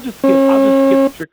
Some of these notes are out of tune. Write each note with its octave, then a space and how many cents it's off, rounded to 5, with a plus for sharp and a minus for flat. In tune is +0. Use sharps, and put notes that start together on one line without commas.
C#4 -35